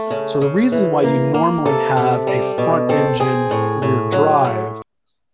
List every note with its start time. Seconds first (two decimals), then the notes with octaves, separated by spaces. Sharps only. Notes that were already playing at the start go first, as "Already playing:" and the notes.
Already playing: A3
0.10 C#3
0.41 C#3
0.72 E3
1.04 A#3
1.34 A#3
1.65 C3 A4
1.96 C3
2.27 G3
2.58 B2
2.89 C4 A4
3.20 C4 G#4
3.51 A2
3.82 A2
4.12 F#3
4.44 A2